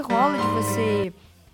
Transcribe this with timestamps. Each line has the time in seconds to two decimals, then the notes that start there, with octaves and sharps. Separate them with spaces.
0.10 G3
0.38 G#2 C6
0.68 G3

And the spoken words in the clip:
rola de você